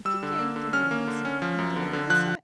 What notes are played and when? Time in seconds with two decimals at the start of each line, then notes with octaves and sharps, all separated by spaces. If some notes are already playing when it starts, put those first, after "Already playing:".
0.05 G3 E6
0.23 D3
0.39 A#3
0.56 D3
0.73 C#4 F6
0.91 A#3
1.07 D3
1.25 C#4
1.42 F3
1.58 F#2
1.76 D3
1.93 D3
2.10 F3 F#6